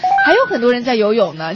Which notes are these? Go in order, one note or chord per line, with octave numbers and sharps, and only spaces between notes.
F#5
G5
G6
F#6